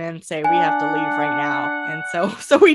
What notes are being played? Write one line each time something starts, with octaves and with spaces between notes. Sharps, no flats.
D4 F#5 G#5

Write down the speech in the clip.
and say we have to leave right now. And so so we